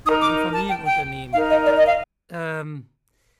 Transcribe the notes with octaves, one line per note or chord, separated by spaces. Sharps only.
D#4 A#4 D#6
D6
A5
G5
G5
D#4 A#4 F5
D#5
D5
D#5
F5